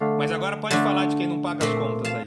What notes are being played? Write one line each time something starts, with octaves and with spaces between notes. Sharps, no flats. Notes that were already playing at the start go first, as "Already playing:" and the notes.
Already playing: D3 A3 D4 F5
D3 A3 D4
A#2 A3 C4
F5 A5